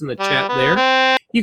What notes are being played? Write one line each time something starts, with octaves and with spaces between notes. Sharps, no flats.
G3
B3
C4